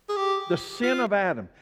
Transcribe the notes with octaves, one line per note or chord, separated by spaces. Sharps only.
G#4
G4
F4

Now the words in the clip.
The sin of Adam.